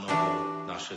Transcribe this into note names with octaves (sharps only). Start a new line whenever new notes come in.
E3 D4 F#4 G4